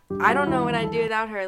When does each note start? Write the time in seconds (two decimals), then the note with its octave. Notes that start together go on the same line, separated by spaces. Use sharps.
0.10 G2 G4
0.28 G2 F#4
0.46 D#2 E4
0.64 E3
0.83 A4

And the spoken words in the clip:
I don't know what I'd do without her.